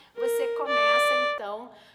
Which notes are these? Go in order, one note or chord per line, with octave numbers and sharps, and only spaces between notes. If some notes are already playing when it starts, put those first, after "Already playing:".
A#4
D5